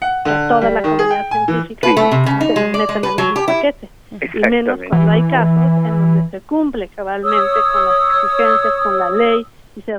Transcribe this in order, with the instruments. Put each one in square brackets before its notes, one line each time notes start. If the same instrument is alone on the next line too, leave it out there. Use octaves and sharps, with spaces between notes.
[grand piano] F#5
D3
G3
D#3
G#4
G5
G#5
E3
[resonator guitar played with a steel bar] B4
A3
C3
C#3
D#4
G#3
D5
G#3
B4
F#3
G4
E4
[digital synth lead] E3
[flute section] C#5 D#6 E6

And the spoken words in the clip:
que a toda la comunidad científica se les meta en el mismo paquete. Y menos cuando hay casos en donde se cumple cabalmente con las exigencias, con la ley y se